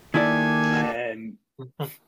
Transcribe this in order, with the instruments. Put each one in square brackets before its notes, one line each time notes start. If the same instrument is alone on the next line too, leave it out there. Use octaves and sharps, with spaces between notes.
[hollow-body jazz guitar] D#3 E4 D5 [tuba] A#3 [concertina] D4 G4 A4 [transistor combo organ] G#5